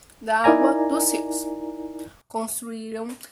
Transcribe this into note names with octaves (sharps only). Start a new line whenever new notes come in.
D#4 E4 A#4 D5 G#5 A#5